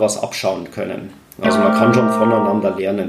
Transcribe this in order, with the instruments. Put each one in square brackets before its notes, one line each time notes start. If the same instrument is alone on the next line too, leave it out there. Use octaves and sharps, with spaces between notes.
[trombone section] C3 G4 A#4 [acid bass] A3